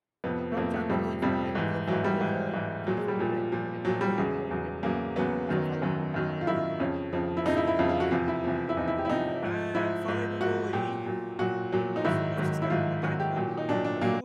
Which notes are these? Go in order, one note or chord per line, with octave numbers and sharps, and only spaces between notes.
F2 C3 F3 B3
A3
F2 C3 F3 A#3
A3
F2 C3 F3 G3
F2 C3 F3 G3
G#2 E3
G#2 E3 F#3
G3
G#2 E3
G#2 E3
A#2 F3 F#3
G#3
G3
A#2 F3
A#2 F3
A#2 F3 F#3
G3
E2 C#3 F#3 G#3
E2 C#3 F#3
E2 C#3 F#3 A#3
E2 C#3 F#3 B3
F#2 D#3 F#3
F#2 D#3 F#3
F#2 D#3 F#3
F4
F#2 D#3 F#3 E4
F2 C#3 F3 C#4
F2 C#3 F3
E4
F2 C#3 F3 D#4
E4
E4
F2 C#3 F3 F4
F4
F#4
E2 C3 F3 F4
E4
E2 C3 F3
E4
E2 C3 F3 D#4
E4
G4
E4
E2 C3 F3 D#4
G#2 F3
G#2 F3 E4
G#2 F3
G#2 F3 F#4
A#2 F#3 G4
A#2 F#3
A#2 F#3 F#4
A#2 F#3
D#4
G#2 D#3 F#3 E4
G#2 D#3 F#3
E4
G#2 D#3 F#3 F4
G#2 D#3 F#3 F#4
G4
A#2 F#3
D#4
A#2 F#3 D4
D4
A#2 F#3 A#3